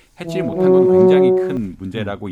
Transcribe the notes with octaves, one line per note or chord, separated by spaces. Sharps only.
E3
F#3
F#3